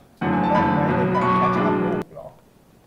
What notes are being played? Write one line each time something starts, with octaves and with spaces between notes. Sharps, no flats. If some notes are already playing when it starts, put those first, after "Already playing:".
F#1 E2 D3 F#3 A3 F#5
G#5
A5
F#1 E2 D3 F#3 A3 B5
B1 B2 F#3
B5
B1 B2 F#3 C#6
C#6
D6
B1 A2 G#3 D4